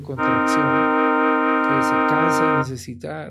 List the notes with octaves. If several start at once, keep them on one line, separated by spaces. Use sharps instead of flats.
C4 D#4 A#4